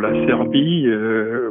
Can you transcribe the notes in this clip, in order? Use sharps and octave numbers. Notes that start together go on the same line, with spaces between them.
D#3 A#3 F4 C5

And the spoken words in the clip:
la Serbie euh,